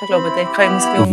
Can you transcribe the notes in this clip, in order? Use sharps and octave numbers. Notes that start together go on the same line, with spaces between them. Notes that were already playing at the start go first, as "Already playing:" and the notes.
Already playing: B5
C4
E4
G4
B3 B5
E4